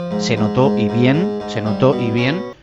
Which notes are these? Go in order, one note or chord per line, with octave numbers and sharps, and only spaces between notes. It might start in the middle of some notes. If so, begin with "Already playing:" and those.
Already playing: F3
G#2
G#2
G#2
G#2
G#2
G#2
G3
B2
C#4